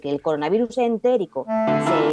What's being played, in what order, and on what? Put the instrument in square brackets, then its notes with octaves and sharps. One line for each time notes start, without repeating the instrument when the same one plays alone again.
[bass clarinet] A3
[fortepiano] D3
[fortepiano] E3 E4 F4 [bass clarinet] A#4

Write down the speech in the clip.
que el coronavirus entérico se